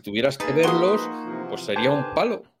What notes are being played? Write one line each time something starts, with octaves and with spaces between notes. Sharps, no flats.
A#3 D#4 G#4 B4 A5
F3 F4 F#4 G#4 B4 C6 D#6
C3 E3 F3
D3 D#3 G4 B4 C5 G#5 A5